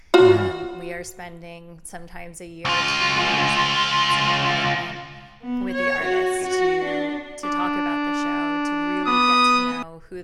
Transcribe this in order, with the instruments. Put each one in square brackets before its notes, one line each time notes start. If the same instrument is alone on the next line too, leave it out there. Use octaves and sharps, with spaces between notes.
[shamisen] F4 F#4
[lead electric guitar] C#2 F4
[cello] B3
C#5
F#4
F#4
D4
[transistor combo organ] D4
[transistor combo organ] B3 [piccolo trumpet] D#6